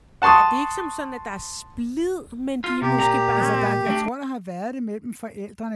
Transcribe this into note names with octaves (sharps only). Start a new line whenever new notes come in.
F#5 A5 C6 C#6 D#6
F4
C3 G4
A#2 A#5
A3 D4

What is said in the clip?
Ja, det er ikke som sådan, at der er splid, men de er måske bare... Altså, der, jeg tror, der har været det mellem forældrene.